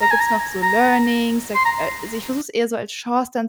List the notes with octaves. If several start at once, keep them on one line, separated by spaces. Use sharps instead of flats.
A#5
G#5
A#5
A#5
C6
A#5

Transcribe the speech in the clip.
Da gibt's noch so Learnings, da also, ich versuche es eher so als Chance dann